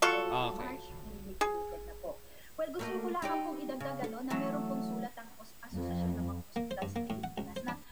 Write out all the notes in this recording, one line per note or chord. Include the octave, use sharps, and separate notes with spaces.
F#3 F4 A4 C#6
G#4
A3 A#3 D#5
D#4 G4 D5
C#3
A4
E3 F#3 A3
F2
A#3
C5
G2
A#3
A2
F#5
C#2
C5
D4